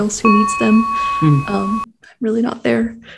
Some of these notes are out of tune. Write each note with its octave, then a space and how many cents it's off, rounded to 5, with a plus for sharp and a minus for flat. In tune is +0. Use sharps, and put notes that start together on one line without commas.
C#6 +15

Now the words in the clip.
else who needs them mm. um i'm really not there mm-hmm.